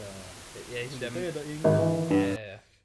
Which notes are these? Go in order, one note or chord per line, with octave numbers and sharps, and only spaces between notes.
G#1
E3
G2